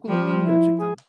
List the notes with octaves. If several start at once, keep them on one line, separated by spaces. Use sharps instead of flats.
F3 G3
E4
G#4